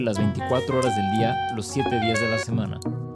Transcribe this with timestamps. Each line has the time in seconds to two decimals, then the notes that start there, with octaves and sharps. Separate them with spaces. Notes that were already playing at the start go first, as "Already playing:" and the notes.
0.15 E4
0.39 C4
0.55 A#4
0.71 C5
0.86 G5
1.79 G#5
1.91 G5
2.02 F5
2.14 C#5